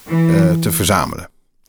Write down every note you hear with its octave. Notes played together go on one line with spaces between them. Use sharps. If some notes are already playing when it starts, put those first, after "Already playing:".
E3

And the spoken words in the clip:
uh, te verzamelen.